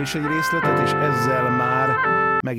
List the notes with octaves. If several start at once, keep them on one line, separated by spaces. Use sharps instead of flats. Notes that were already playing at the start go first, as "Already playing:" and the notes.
Already playing: C2
A4
C5
G2 D3 G3 C4 F4 A4
C5
F2 C3 G3 A4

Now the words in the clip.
is egy részletet, és ezzel már meg